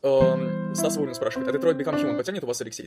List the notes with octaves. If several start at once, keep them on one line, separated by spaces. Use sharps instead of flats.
E3 G3 B3 C5
E4
C4
D4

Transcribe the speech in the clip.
Эм, Стас Волин спрашивает, а Detroit Become Human потянет у вас, Алексей?